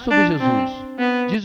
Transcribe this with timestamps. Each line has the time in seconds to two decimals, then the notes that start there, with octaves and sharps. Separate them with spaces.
0.10 D4
0.40 C4
0.99 B3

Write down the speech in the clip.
sobre Jesus. Diz